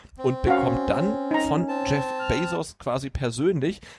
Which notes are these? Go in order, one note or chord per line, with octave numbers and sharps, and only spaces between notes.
C4
C#4 F#4 F5
D#4 A#5
C4 A5
F6